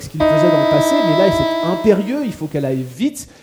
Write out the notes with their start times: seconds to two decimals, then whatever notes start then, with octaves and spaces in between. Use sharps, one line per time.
0.21 D#4 E4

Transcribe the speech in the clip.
ce qu'il faisait dans le passé, mais là, c'est impérieux, il faut qu'elle aille vite.